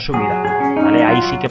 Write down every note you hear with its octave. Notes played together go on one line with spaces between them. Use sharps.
F#3 G#4
F#3
F#3 G#4
C#4
C#4 D#4
F#3
F#3 F4
F#3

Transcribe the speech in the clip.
su vida. ¿Vale? Ahí sí que